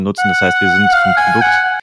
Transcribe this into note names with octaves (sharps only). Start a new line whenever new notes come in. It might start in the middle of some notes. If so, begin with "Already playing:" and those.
F#5
F5
G#5
F#5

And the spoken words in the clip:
nutzen. Das heißt, wir sind vom Produkt